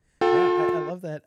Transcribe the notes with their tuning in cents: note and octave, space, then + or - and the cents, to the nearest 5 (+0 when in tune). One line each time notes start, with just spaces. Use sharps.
F4 +35 A4 +0 G5 +0